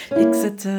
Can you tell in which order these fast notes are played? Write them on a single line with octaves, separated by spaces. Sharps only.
C#4 E4 A#3